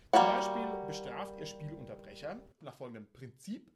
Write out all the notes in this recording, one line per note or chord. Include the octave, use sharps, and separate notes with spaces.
G3 A#3 F#4 F#5